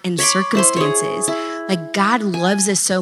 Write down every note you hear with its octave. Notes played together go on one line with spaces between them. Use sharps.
C#5 B5 C6 D6
E4 C5 C6
G#4 C#5
E4
G#5